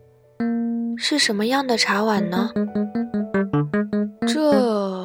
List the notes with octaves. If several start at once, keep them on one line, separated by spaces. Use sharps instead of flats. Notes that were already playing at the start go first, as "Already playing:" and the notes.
A#3
G#3
A#3
G#3
G#3
A#3
G#3
G3
D3
G#3
G#3
A#3
G#3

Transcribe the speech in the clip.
是什么样的茶碗呢？这